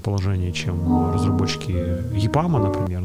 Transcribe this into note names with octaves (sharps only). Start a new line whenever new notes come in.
D#2
B3 D4 D#4 G#4
E2 C5
D#4
F#1 D4 F#4